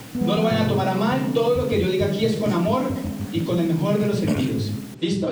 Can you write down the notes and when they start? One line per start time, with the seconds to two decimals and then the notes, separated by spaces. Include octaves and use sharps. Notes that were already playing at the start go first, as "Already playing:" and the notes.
0.15 B3
0.21 F3 G#3
0.36 D#3 F3
0.51 G#2 C3
0.66 C3
1.11 D3
1.56 F2 D3
1.72 G2
1.78 F2
2.00 G2 D#3
2.23 B2
2.45 B2 B3 D4
2.67 G#2
2.80 D4
2.90 G2 G#3 C4
3.04 F2 G#3
3.19 G2 G3
3.35 G#2 G#3
3.50 B2
3.57 G3 B3
3.65 F3
3.79 D#3
3.90 D3
4.02 C3
4.13 B2
4.24 G#2
4.35 G2
4.58 G#2
4.68 G#3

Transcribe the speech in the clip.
No lo vayan a tomar a mal, todo lo que yo diga aquí es con amor y con el mejor de los sentidos. ¿Listo?